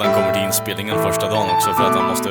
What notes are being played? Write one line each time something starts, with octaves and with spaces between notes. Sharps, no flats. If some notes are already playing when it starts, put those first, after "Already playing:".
A2 G3 E5
A2 E3 A3
A5
A5
E6
B2 A3 D6
B5